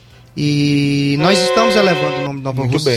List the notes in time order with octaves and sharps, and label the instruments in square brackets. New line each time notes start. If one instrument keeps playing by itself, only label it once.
[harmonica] F#3 [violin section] C5